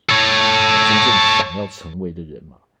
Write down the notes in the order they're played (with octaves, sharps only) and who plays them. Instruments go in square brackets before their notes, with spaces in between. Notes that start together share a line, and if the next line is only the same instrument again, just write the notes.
[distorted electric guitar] A4 C#5